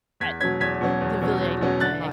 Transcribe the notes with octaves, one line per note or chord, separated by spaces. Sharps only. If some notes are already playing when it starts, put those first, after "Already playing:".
E2 G#6 B6
B2 F#3 C#4 G#6 B6
E2 G#6 B6
B2 F#3 C#4
E2
B2 F#3 C#4
E2
B2 F#3 C#4
D3 F#6 A6